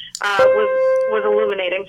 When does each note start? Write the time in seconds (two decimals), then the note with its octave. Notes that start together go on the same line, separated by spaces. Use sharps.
0.39 C5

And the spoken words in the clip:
uh, was was illuminating.